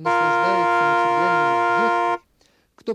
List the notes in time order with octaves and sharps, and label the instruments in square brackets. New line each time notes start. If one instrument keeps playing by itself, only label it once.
[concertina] F4 A#4